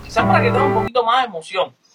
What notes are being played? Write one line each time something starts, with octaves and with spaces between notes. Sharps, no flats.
A2 G3
A4
G4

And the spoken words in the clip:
Quizás para que tenga un poquito más de emoción.